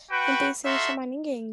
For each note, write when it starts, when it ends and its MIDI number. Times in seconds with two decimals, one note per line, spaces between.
0.11 0.49 66
0.11 0.49 71
0.11 0.49 79
0.65 0.92 63
0.65 0.92 66
0.65 0.92 69
0.65 0.92 76
0.65 0.92 77
0.65 0.92 84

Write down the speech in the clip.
não pensei em chamar ninguém.